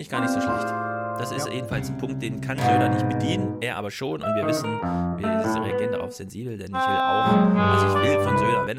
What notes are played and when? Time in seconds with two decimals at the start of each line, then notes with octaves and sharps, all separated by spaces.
0.14 B3 C4 F4 C5 D5
0.47 A2 F4 G#4 C5
1.71 C2 C#3
2.58 G#2 B2
4.23 E5
4.43 D#3
4.64 A#4
4.82 F2
5.24 A3
5.44 A2
5.69 B3
6.74 C4
7.20 A#2 F#3 G#3
7.55 G2 G#3
7.95 D5
8.26 C2 B4